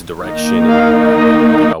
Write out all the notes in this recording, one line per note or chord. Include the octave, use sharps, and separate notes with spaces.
D#3 A#3 D#4
F5
D#5